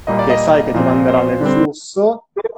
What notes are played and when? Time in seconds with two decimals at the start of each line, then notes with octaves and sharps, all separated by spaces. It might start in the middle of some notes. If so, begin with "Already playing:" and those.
0.07 A#2 G3 A#3 D#5
0.19 D5
0.30 D#5
0.74 A#2 F3 C4
1.08 C5
1.41 D3 G3 C4